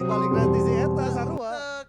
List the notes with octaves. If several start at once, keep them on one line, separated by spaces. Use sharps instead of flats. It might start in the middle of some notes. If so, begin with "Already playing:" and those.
Already playing: C3 F#3 C4 D#6
C6
E2 B2 G3 C4